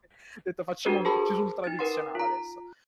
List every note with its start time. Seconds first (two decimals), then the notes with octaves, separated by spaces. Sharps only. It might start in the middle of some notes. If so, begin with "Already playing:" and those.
0.85 D4 F#4 G4 A4 B4 C5
1.05 G#4 A#4 C5 A5 B5 D6
1.64 D#4 A6
1.78 D#4 A#4 B4 F#5 C6 C7
2.15 F4 A#5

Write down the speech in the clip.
ho detto facciamo più sul tradizionale adesso